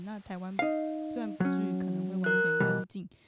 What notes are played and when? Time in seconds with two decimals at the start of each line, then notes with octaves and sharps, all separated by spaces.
0.59 D#4 F5
1.40 F#3 C#4
2.24 A#4 F#6
2.60 B2 E3 G3